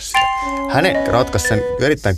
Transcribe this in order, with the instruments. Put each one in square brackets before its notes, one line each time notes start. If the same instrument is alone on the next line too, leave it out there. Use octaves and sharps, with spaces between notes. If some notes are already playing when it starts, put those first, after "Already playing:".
[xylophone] G5 A6 F7 [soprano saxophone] C6
[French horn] C#4
[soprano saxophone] B3 [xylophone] D#5
[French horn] B4 [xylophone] A6